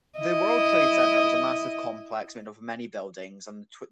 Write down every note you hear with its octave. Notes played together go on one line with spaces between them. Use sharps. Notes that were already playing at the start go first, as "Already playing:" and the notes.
E4 D#5